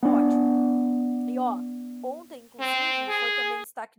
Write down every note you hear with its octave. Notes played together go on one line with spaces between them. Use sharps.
B3 D4
C4
G#4